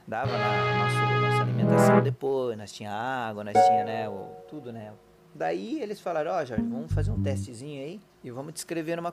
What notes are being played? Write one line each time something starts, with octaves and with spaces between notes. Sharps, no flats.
B1 G#4 D#5
E3 G3 G#3
A#4 C#5 F#5
A#3
G1
G2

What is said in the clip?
Dava lá nosso, nossa alimentação depois, nós tinha água, nós tinha, né, o, tudo, né? Daí eles falaram, ó Jorge, vamos fazer um testezinho aí e vamos te inscrever numa